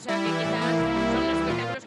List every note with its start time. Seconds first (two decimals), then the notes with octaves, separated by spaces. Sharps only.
0.08 G3 E4
0.26 E3 E4
0.44 A2 E4
0.61 A#3 E4
0.80 C2
0.96 G3
1.15 D2
1.33 E3
1.50 A#2 F4